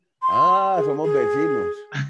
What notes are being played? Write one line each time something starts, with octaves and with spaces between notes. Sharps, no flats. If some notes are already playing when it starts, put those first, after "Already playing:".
C6
G#4
G#4